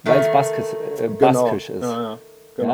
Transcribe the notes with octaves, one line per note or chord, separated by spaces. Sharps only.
D#3 A3